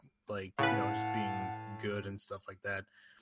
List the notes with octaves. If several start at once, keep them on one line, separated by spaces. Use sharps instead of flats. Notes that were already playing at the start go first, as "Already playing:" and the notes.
A2 C#3 B4 F5 F#5 A5